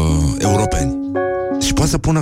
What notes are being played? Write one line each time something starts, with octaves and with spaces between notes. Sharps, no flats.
C#4
F#4 C#5 F#5
C#4
F#4 C#5 F#5
C#4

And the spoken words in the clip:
europeni. Și poate să pună